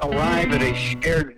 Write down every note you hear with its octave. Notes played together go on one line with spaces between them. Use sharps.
A3
B3
C4
B2 B3 D4